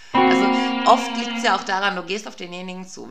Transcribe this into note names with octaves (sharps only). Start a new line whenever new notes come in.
A#3 C4 F#4 G5 B5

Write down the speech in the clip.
Also oft liegt es ja auch daran, du gehst auf denjenigen zu.